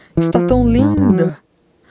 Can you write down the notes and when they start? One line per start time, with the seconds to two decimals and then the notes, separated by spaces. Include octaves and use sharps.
0.17 E3
0.34 F3
0.50 G#1
0.79 G#2
0.97 G2
1.10 F#3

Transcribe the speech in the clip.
Está tão linda!